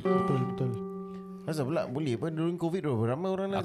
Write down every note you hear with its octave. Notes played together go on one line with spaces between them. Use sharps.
F#3 G4